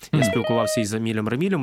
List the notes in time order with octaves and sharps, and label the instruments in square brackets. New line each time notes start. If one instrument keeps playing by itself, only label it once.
[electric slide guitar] E5
A#4
D#5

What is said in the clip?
Я спілкувався із Амілем Ремілем.